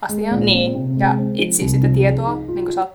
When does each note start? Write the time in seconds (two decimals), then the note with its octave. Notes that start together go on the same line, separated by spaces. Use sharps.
0.09 G#3
0.31 A#2
0.53 C4
0.75 C3
0.96 G#3
1.18 C4
1.39 F3
1.61 C2
1.83 F3
2.05 G#4
2.26 D#4
2.48 F4